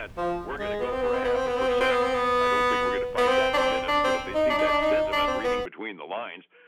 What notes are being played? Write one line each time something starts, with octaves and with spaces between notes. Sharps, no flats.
F3
G#3
B3
C4
B3
C4
B3
C4
B3
C4
B3
C4
B3
C4
B3
B3
C4
D4
C4
D4
C4
D#4
D4
D#4
D4
D#4
D4
C4
B3